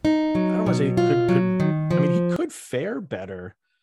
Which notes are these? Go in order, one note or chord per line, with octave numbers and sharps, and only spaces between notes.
D#4
F#3
B2
F4
F#3
D#3
F3